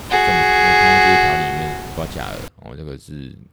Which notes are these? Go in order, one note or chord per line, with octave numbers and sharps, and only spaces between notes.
F#4 G#4